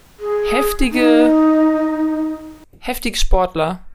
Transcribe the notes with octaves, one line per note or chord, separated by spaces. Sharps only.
G#4
D#4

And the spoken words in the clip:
Heftige, heftige Sportler.